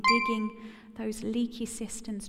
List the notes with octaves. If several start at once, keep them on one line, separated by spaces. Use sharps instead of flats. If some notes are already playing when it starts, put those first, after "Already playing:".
C6 D7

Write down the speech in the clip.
digging those leaky cisterns,